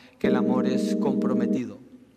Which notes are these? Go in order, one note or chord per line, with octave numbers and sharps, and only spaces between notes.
G3 G#3 A#3 D#4